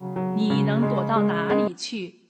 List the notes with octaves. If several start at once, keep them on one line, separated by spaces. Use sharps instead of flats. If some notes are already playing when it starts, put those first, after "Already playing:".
Already playing: C#3 F#3
F#3
C#3
G#3
G#3
G#3